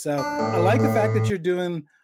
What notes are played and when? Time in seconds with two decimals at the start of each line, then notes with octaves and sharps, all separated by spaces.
0.18 D4
0.39 A2
0.80 A2